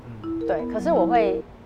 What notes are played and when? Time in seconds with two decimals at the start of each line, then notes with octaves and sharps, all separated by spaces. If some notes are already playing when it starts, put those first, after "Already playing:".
0.24 E4
0.41 A#4
0.59 B3
0.79 F#3
0.96 E4
1.15 A#4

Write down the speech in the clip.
对，可是我会